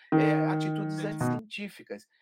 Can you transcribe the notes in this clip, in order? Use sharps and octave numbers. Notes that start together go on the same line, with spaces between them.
D#3
B2